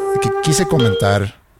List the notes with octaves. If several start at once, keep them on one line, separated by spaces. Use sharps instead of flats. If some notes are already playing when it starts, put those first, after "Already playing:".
Already playing: G4 A4
A#4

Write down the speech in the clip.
que quise comentar,